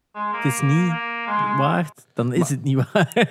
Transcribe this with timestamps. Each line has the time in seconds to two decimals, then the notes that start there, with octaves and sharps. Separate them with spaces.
0.15 G#3
0.33 A#3
0.90 A#3
1.27 G#3
1.46 G#3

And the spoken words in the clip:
het is niet waard, dan is Maar- het niet waard.